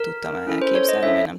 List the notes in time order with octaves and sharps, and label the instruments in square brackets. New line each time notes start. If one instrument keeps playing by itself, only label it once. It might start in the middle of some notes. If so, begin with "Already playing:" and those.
Already playing: [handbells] A#4
C#4 E4 A4
C5
C#5
D#5
C#4 E4 A4 E5